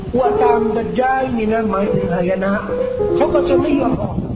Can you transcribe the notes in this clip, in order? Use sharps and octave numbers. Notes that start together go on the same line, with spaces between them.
G#4
A4
G#4
A4
A4
B4
B4
C5
G#4
F4
F4
F4
F4
E4
C4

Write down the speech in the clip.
ว่าตามดัจจายนี่นะหมายถึงหายนะเขาก็จะไม่ยอมออก